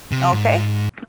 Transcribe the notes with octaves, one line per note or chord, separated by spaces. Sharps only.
C3
G#2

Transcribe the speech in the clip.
¿Ok?